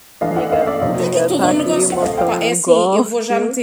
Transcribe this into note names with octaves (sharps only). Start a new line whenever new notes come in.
E3 A3 D4 D#5 F5
E5 F#5
D#5 F5
D5 E5
C3 F3 A#3 D#4 C#5 D#5
C#3 F#3 B3 D5 E5
F#5
A3 C4 F4 A4 D#5 F5
F5 G5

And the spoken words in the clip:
Amiga, Está amiga, aqui está um aqui negócio. uma opção Pá, é assim, eu vou já negócio.